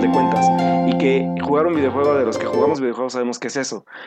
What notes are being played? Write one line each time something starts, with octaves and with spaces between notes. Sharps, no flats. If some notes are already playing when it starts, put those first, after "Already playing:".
Already playing: F2 F3 C4 F4
A5
G5
F5
G2 G3 D4 F4
D5
C5
A4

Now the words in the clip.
de cuentas. Y que jugar un videojuego de los que jugamos videojuegos sabemos que es eso.